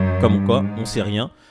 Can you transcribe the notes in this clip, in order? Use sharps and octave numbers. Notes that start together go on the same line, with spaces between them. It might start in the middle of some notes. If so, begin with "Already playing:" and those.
Already playing: F#2
G2
G#2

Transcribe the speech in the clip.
Comme quoi, on sait rien,